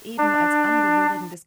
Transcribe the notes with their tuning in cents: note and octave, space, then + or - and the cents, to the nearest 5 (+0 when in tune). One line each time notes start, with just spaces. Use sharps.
D4 +20